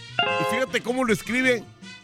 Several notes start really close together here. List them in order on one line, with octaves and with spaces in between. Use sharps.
F5 G#4 C5